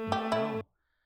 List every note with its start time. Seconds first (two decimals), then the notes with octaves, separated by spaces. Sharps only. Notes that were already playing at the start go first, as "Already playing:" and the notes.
Already playing: A3
0.12 G4
0.32 E4